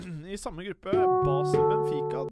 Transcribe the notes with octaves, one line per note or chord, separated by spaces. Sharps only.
F#4
D3
A4